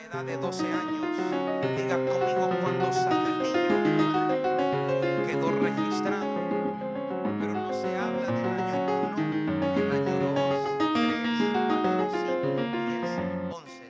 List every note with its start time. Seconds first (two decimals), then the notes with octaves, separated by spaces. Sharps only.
0.13 C3
0.29 C#4
0.43 F#3
0.59 D#4
0.74 D#4
0.88 D#4
1.03 F4
1.18 F#3
1.32 C#4
1.47 D#5
1.63 C3
1.77 C3
1.91 C4
2.07 C4
2.21 F#4
2.36 F#3
2.51 F3
2.66 C3
2.80 F#4
2.96 F#4
3.11 D#4
3.25 D#4
3.40 C4
3.54 F4
3.70 G#3
3.85 D#3
3.99 D#4
4.14 F#4
4.29 C4
4.44 F#4
4.58 C#4
4.72 C#3
4.88 C5
5.02 F4
5.18 G#3
5.33 C#3
5.47 G#3
5.62 G#3
5.77 D#4
5.91 F#4
6.07 G#3
6.21 C#4
6.36 F3
6.51 G#3
6.65 G#3
6.81 C4
6.95 C#4
7.10 F#3
7.25 G#2
7.40 G#3
7.54 F#4
7.69 C4
7.84 F#3
7.99 A#3
8.14 C4
8.28 A#2
8.44 F#3
8.58 F#3
8.73 C#4
8.88 G#4
9.03 G#3
9.17 D#3
9.32 D#3
9.48 F#2
9.62 C#4
9.76 G#3
9.91 C#3
10.06 F#3
10.21 C#3
10.36 C#4
10.51 G#4
10.66 G#4
10.80 D#4
10.95 A#3
11.09 A#3
11.24 A#3
11.40 G#3
11.54 F#4
11.70 D#4
11.84 F#3
11.99 G#4
12.13 F4
12.28 C4
12.43 C#3
12.57 A#3
12.73 F4
12.87 A#3
13.03 F3
13.18 F#2